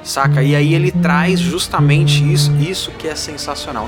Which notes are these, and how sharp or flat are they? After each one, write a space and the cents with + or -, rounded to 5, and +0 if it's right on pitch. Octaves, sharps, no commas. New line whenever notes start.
D3 -15
F3 -5
D3 -15